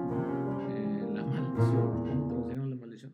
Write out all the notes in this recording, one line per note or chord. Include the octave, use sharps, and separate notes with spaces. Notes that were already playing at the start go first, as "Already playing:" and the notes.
Already playing: F3 G#3 C#4
C3 A#3
C#4
G3
G3
E3
A#3
E3
C4
A#2 E4
G#3
E2
E2
A#3